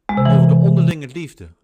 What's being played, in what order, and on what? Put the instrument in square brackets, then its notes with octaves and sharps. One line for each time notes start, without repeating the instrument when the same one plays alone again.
[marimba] G#3
C3
E3